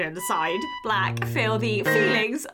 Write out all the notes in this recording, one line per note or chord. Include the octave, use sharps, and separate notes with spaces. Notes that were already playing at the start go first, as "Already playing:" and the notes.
B5
A#2
D#3 A3 A#3 C5 A#6